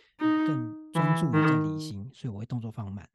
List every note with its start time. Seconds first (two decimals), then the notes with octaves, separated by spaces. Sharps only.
0.20 D#4
0.96 E3
1.34 D#3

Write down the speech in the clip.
我更专注于在离心，所以我会动作放慢；